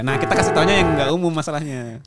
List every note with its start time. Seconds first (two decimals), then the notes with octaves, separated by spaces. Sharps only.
0.09 G#4
0.12 A2 F4 G4
0.34 E3 A3 G4 A4
0.44 F#4 G#4
0.55 A2 G4 A4
0.77 E3 A3